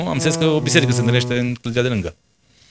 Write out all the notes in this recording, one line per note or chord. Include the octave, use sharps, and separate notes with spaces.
E3
B2